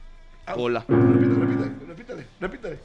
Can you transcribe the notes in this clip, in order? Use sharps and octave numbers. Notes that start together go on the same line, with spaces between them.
G#1 A#2 C#3